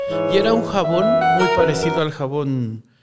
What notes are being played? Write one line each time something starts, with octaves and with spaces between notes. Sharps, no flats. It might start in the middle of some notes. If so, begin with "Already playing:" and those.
Already playing: C#5
G#2 E3
F#2 E3 E5
E5
F#5
A#4
F#2 E3 B4
B4
A#4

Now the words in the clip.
Y era un jabón muy parecido al jabón